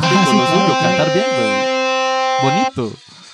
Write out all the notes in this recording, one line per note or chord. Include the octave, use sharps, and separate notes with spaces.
C4 C5